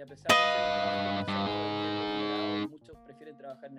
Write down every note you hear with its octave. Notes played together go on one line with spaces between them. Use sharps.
G2 B4 D#5 F5 D#6
G2
D#4 G#4